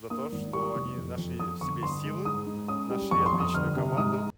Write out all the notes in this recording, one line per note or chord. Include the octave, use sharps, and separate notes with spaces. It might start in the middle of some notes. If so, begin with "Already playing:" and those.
A#3 D#6
G#1
G3 C#6
F1
F2
F2
F2 D#6
G1 C#6
G1 C6
G#3
G#2 D#6
G#2
C#4 D#6
G3
F2 C#6
C6
F2
D#6
G1 F6
C3
G#2 D#6